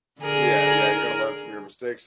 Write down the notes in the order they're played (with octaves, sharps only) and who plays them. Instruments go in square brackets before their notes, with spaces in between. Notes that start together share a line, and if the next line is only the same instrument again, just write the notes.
[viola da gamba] D3 G#4 A#4